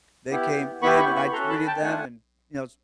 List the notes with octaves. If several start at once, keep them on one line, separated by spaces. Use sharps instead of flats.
B3 E4 G4
B3 E4 G4 B5 C#6
B5 C#6
B5 C#6
C#4 F#4 A4 A#5 C6
A5 B5
G5 A5
A3 D4 F4 F#5 G#5